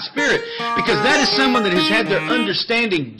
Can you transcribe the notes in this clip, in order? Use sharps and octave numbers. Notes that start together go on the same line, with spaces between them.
A#4
A#3
G#3
G4
G#3
D#5
D#4
D#3
D#4